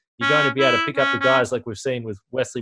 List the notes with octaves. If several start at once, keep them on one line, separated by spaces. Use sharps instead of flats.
C#4
E4
C#4
C#4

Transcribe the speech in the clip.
You're going to be able to pick up the guys like we've seen with Wesley